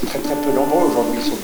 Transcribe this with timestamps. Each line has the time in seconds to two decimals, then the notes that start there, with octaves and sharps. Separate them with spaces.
0.23 D4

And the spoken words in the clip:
très très peu nombreux aujourd'hui, ils sont